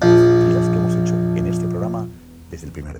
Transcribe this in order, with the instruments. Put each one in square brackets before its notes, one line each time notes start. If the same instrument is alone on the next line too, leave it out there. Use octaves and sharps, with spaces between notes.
[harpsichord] A#1 F3